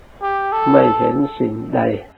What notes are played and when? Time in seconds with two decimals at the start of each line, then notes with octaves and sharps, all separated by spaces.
0.22 G4
0.52 A4
0.83 A4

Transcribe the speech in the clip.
ไม่เห็นสิ่งใด